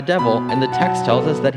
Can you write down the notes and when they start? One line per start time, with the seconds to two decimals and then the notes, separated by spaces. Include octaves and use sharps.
0.19 B2 B5
0.49 B2 A5
0.72 F#5
0.80 F#3 A5
1.10 B3 A4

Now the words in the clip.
devil, and the text tells us that